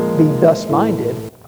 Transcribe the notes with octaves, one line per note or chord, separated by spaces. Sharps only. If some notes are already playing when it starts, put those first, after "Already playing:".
Already playing: A#2 F3 G#3 A#3
A2 E3